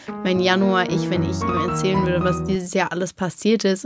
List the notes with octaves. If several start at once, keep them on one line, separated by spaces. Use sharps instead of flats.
G#3
A#2
A#3
E3
F#2
A#3 C#6
D#6
C#6
D#3 E6
E2 B5
F#3 D#6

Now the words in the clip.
mein Januar, ich, wenn ich ihm erzählen würde, was dieses Jahr alles passiert ist.